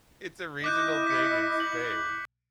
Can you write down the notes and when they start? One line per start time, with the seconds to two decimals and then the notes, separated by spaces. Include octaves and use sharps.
0.64 E4 D#5 D6 F#6 G6
1.07 B6 C#7
1.60 F#7